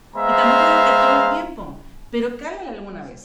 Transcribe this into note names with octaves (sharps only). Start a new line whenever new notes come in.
G#3 B3 C5 E5 F5 A#5